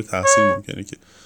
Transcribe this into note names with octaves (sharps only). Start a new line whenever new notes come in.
C#5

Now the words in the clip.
تحصیل ممکنه که